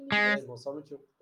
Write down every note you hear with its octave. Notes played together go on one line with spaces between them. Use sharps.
G#3